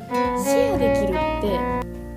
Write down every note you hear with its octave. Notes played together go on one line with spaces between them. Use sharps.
B3
C#4
C#4
D#4
B3